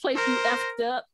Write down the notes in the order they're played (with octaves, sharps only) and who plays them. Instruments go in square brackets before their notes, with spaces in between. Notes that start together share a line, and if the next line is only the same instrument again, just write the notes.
[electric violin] A#4 A#6 [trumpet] C5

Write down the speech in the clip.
place you effed up